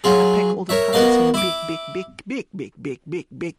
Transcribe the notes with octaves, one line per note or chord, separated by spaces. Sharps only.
F#3 F4 G#4
A#4 C#5 E5
B3 F#4 A#4 D#5 F5
E4 D6